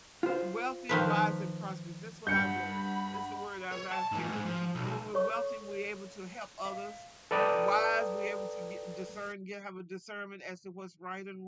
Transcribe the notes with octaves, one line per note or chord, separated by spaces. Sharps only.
F4 C5
D#3 F3 B4
G2 F#5 B5 G6 C#7
C#5
A5
G#2 E3
G#2 G#3
F3
B1
A4 C#5 C#6
F5
A4 B4 D5 G5 A#5 D#6